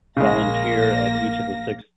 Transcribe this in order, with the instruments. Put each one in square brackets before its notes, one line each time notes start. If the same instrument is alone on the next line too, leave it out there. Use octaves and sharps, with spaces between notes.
[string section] A#1 A#3 A#6 [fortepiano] C#3 G#3 [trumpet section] F5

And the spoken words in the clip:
volunteer at each of the six